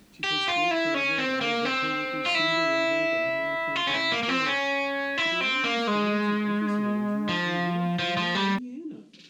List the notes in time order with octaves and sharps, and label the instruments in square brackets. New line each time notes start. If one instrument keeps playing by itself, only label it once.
[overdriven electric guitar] G4
F4
E4
C#4
C4
A#3
C4
F4
E4
F4
C#4
E4
A#3
A#3
C4
C#4
E4
C4
A#3
G#3
F3
F3
F3
G3